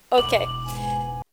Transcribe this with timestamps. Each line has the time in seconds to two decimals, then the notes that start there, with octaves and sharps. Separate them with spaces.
0.18 E1 E4 D6 F#7
0.66 G#2 B3 G#5